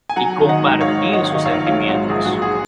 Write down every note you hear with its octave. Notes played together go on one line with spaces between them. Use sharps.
G#5
F#3 F#5 A#5
D#3
D#5 F#5
G#2
G#1 C#5 F5
F#3
D#5 F#5
D#3
D#5
A#1 C#5 F5
F#3 C#5 F5
G#2 F#4
A#1 G#4
F#4
A#1
G#4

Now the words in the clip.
y compartir sus sentimientos.